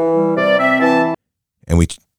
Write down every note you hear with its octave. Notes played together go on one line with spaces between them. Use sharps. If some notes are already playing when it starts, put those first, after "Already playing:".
Already playing: E3
G3
C3 D5
C4 E5
E3 A5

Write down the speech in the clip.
And we